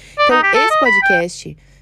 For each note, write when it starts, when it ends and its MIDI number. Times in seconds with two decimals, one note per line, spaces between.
0.19 0.27 74
0.31 0.41 63
0.43 0.53 67
0.55 0.68 69
0.70 0.84 75
0.86 1.01 83
1.03 1.18 79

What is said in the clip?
Então, esse podcast